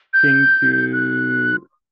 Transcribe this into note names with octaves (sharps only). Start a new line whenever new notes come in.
G6
F#6